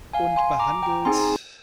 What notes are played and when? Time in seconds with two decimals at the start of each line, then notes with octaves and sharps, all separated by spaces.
0.13 F5 G#5
0.36 G#5 C6
0.59 A#5 D6
0.83 G5 A#5
1.05 C4 D#4 G#4 G#5 C6